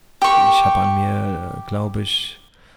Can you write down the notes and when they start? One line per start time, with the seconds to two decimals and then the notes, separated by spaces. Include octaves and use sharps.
0.22 G4 C#6